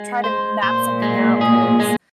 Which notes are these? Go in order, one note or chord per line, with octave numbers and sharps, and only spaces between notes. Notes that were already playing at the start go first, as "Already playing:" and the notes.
Already playing: G#3
C5
A#2 C5
G#3
G#4
G#3